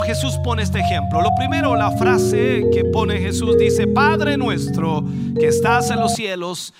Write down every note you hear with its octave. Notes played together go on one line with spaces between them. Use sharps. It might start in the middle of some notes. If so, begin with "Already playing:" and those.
Already playing: F2 D#5
C#3
F2
F#3
G#2 F5
F#3
F5
G#2 F#5
C#4
D#5
A#2 F5
G#3
F#4
A#2
G#4
B3
F2 A#4
F3
F2
B3
A#4
B2 G#4
G#3
B2 G#4
C#4
C#3
F#3
C#3
A#3
F#2 A#4
C#3
F#5
G#3
F5